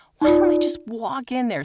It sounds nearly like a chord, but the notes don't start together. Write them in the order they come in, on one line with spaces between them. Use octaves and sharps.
D#4 D5 F4